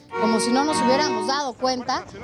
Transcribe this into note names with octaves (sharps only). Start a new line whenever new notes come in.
A#2 F#3 A#3 F#4 A#4
A#2 F#3 A#3 D#4 F#4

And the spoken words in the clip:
como si no nos hubiéramos dado cuenta